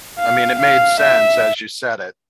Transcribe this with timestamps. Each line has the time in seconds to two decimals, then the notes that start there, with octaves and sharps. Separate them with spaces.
0.19 F5
0.59 F5
1.00 E5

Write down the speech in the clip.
I mean, it made sense as you said it,